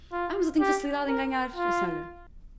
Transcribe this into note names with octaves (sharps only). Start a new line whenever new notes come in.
F4
G4
A#4
F4